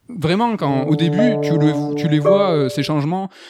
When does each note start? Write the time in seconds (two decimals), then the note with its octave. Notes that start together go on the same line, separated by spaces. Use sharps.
0.60 D3
1.19 D#5
2.25 G4 G#4 D5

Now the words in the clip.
vraiment, quand au début, tu, le, tu les vois, euh, ces changements,